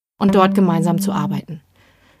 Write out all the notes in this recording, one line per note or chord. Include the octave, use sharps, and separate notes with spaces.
G3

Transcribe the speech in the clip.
und dort gemeinsam zu arbeiten.